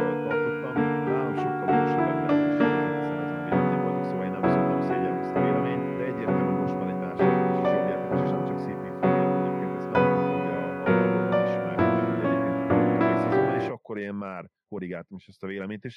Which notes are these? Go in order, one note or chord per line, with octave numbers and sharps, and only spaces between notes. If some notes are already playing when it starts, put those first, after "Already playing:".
Already playing: D3 A#3 B4
A#4
D3 A#3
G4
F#4
D3 A#3 F#4
E4
D4
D3 A#3 D4
C#3 F#3 B3
C#3 F#3 B3 E4
F#4
C#3 F#3 B3
C#3 F#3 B3
C#3 F#3 B3 G4
D5
C#3 F#3 B3
C#3 F#3 B3
C#3 F#3 B3 B4
A#2 F#3 B3 A#4
D5
A#2 F#3 B3 E4
C#4
A#2 F#3 B3 D4
E4
G4